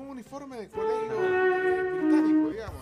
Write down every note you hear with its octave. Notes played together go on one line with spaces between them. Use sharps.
A4
F#4
D#4